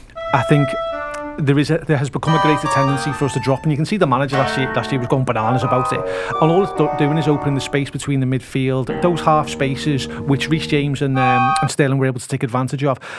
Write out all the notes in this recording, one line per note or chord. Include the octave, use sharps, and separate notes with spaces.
E5
D4
D5 D#5 G5 B5
C#5 A#5 D6
A#3 G5 D#6
A5
A3 D#4 F#4
D4 C5 F5 G5
D#4 B4 C5 G5 A5 D#6
F#2
D#2 A#2 G3 F#5 D6
D4 D#4 F#4
D#2 D#3
G5 C#6 D#6